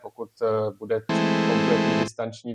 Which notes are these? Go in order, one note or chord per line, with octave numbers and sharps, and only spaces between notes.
E3 G#3 A3 C4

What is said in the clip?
pokud eh, bude kompletní distanční